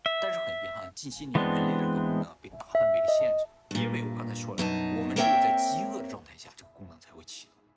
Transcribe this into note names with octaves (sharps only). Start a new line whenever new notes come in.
E5
E3 G#3 B3 C4 D4
E5
D#5
G2 A#2
F#2 B2 D#4 A5
A#3 C4 A#4 C#5 E5 G5